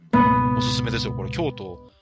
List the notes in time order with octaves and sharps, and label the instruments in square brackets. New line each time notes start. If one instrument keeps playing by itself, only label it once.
[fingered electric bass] C#2 G#2 B2 [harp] B3